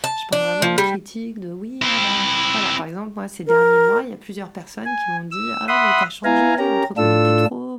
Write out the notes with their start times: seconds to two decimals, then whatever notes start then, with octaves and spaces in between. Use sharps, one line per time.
0.04 A5
0.33 D4
0.62 F3
0.78 G3
1.82 C4 E4
3.47 A#4
4.85 G#5
5.31 E6
5.68 E5 F#5 B5 C6 D#6
6.25 B3 E4 F5 G#5 A#5
6.59 C#4 G4 A#4 A#5
6.97 A2 D4 F4 A4 E6